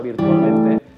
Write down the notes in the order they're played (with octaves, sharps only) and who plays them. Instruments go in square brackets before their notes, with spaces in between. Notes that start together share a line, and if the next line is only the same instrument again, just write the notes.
[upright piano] E3 [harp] G3
[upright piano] A3